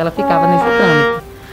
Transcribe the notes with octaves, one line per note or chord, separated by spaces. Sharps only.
C#4
A#3